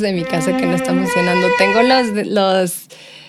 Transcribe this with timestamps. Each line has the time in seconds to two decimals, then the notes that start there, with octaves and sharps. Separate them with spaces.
0.18 C4
1.06 B4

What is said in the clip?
de mi casa que no están funcionando, tengo los, los